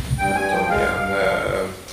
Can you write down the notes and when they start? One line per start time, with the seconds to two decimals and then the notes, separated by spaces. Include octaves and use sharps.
0.18 G2 G5
0.35 G2 G#5
0.52 F3 G5
0.69 G#3 F5
0.86 G2
1.03 G2
1.20 F3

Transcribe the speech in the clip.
nem tudom milyen e,